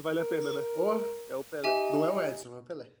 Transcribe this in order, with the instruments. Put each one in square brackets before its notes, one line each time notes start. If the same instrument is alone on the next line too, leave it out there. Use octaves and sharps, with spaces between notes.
[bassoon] A#4
[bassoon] D#4 [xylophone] G4 E5 G#5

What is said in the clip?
vale a pena, né? Oh, é o Pelé. Não é o Edson, é o Pelé.